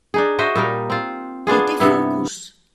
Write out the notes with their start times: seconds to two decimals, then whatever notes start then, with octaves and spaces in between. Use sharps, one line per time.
0.14 D4 D#4 G#4
0.39 F#4 C5 D#5 E5
0.55 A#2 G3 D#4 A#4
0.90 C4 F4
1.47 B3 D4 F4 G#4
1.80 G2 C3 B3 E4